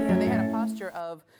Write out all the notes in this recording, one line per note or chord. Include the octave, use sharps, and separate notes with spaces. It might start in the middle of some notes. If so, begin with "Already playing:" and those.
Already playing: A3 C#4
F#3
A2